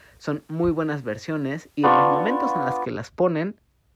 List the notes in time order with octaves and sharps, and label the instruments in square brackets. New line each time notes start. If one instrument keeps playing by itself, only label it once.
[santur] B3 D4 F4 C#6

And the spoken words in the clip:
son muy buenas versiones y en los momentos en los que las ponen